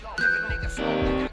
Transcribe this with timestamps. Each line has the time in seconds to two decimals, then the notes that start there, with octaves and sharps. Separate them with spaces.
0.18 E3 F#6 G6
0.78 D#2 C4 D5